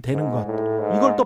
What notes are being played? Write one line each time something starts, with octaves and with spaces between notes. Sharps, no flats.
G#2
A2
G#2